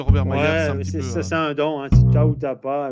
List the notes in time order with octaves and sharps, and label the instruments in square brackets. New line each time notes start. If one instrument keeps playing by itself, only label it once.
[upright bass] F#2
B1